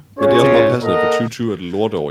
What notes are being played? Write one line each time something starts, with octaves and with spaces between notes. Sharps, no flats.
C#4 F4 G#4 C#5
A#3 A4 A#4 D#5 F#5 A#5